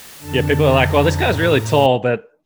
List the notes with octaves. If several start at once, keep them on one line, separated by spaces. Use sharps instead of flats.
F2 D3 A5
A#5
A2 A#5